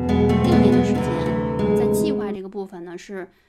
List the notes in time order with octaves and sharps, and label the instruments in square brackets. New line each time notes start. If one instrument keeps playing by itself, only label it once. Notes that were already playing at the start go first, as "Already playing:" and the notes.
Already playing: [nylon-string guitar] E2 B2
G#3 B3
A3 C4
C4
G#3 B3
G#3 B3
D2 C3 E3
A3
G#3